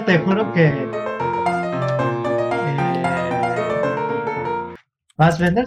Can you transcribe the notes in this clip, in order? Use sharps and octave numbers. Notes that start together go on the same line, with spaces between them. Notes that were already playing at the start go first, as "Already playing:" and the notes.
Already playing: A3 F5
A#2
A#2
A3
A3 D#5
C5
F2 A#4
A#4
F3 F5
D#5
C3
D5
A#2 C5
A#2 D5
D#5
A#3 F5
F3 G5
F2 F5
D#5
F2 G5
F5
A3 D#5
D5
D3 C5
A#4
A#3 A#4
A4
F2
A#4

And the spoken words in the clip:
te juro que. Eh, Fassbender,